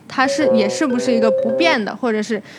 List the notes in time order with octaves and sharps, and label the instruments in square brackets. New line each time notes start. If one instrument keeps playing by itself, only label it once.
[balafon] C#5
[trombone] B2 [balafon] C5
[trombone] C3 [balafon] B4
[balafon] C5
C5
[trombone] C3 [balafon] C#5
[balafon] C5